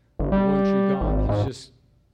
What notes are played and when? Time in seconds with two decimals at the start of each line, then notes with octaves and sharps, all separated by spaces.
0.19 G1
0.32 G3
1.01 G#1
1.29 G#2